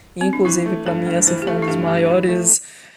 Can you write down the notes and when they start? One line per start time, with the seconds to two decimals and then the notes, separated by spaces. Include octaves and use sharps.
0.21 C4
0.33 D4
0.45 E3 E4
0.66 A3
0.86 G2 A4
1.06 G2
1.27 E3 C5
1.42 G4
1.47 A3 A4
1.62 E4
1.68 G2 G4
1.88 G2 G4
2.08 E3
2.29 A3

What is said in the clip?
E, inclusive, para mim, esse foi um dos maiores,